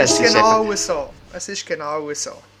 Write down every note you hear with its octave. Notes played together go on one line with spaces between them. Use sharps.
D#4 E4 G#4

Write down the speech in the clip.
Es ist genau so. Es ist genau so.